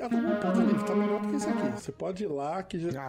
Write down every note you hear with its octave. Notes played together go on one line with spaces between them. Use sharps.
A#3
G#3
F#3
A#3
G#3
G#3
A#3
G#3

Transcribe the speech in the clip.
Até o Pauta Livre, tá melhor do que isso aqui. Você pode ir lá que já.